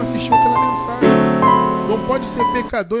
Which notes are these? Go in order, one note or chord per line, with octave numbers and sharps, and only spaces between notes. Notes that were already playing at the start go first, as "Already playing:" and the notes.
Already playing: B2 C4 E4
A5
C6
D3 F#3 A3 C4
C6
B5
B5